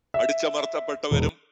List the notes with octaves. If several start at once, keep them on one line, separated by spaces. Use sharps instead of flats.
E5
E1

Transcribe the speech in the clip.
അടിച്ചമർത്തപ്പെട്ടവരും